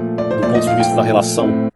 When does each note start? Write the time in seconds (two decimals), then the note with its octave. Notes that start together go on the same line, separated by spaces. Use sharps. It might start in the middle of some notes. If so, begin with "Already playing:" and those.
Already playing: A#2 F3 A3
0.18 D5
0.31 C5
0.42 A#2 F3 A3 D5
0.55 D#5
0.67 F5
0.80 G5
0.91 A#2 F3 A3
1.40 A2 A3 C4